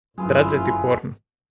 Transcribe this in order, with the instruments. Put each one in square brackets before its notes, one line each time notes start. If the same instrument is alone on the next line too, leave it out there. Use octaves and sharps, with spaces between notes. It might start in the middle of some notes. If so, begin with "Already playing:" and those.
[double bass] G1 E4 [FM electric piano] F#2 [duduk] F4 [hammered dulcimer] G#4 B4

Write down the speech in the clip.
tragedy porn.